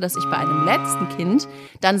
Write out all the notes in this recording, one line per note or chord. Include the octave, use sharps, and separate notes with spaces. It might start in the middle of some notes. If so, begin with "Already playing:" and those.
C#3 D#6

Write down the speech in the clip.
dass ich bei einem letzten Kind dann